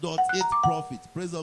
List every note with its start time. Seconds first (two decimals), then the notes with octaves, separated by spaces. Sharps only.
0.18 F#5
0.29 F#6
0.41 A#5
0.52 D6
0.63 F#5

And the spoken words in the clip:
doth it profit? Praise the